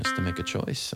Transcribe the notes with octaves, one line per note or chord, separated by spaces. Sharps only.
C4